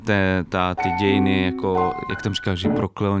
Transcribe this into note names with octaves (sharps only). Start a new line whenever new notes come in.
F#5 A5 C#7
C4 F#4
F#5 C6
F#6
F1 D2 D4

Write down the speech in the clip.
ta, ta, ty dějiny, jako, jak tam říkáš, že proklel